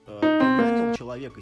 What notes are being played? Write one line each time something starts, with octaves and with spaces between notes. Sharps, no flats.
D#4
C4
A#3